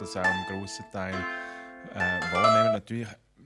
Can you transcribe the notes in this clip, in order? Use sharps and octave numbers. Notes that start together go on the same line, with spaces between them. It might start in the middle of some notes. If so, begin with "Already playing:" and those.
Already playing: A#3 E4 A4
A5
A3 C4 F4
A5
F5
D5
E5